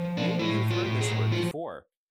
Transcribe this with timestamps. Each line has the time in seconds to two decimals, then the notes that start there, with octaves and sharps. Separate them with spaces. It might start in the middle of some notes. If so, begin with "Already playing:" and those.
Already playing: F3
0.17 D4
0.39 A2 E4
0.71 F4
0.85 A2
1.01 G#4
1.31 F3 F4